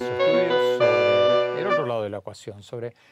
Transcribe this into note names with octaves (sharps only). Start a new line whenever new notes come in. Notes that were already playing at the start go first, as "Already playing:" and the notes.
Already playing: B2
C#5
B2
B4
B2 D5
B2
D5